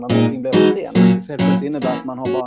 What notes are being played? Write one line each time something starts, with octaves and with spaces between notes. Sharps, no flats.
A#2 G#3 D#4
E3 G#3 D#4 F#4
A#2 F#3 A#3 C#4
A#2 F#3 C#4 E4
E3 A#3 C#4 E4
C#4 F#4